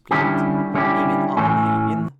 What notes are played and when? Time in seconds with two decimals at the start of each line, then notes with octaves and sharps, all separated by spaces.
0.11 D3 G3 C#4 E4 G4
0.74 D3 G3 C#4 E4 G4
1.37 A2 E3 A3 C#4